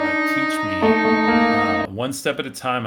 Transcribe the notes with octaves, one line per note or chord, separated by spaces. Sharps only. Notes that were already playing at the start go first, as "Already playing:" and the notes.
Already playing: D4 D#4
A3 D#4
A3
A#3